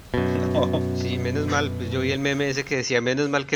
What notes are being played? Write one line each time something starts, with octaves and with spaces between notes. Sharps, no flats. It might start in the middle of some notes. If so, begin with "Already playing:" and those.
F#2 B2